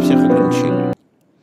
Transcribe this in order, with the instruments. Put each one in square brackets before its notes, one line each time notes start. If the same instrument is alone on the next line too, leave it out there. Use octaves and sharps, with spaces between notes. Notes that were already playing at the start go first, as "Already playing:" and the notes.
Already playing: [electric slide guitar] F2 C3 [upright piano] D4 E4 F4
[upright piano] C4
[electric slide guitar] B2 [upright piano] B3
[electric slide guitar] F#3